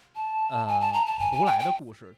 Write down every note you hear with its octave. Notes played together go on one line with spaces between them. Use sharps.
A5
G#5
A5
A#5
A5
G#5
G#5
G5
G5